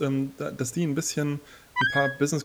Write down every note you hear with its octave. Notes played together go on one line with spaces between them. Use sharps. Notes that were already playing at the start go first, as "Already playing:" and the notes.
B5
G6
G#6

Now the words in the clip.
ähm, dass die ein bisschen ein paar Business